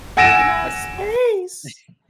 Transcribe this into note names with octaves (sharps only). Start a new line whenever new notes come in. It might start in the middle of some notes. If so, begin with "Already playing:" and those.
F#5 G#5 E6 A#6 D7 E7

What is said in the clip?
We in I- outer space.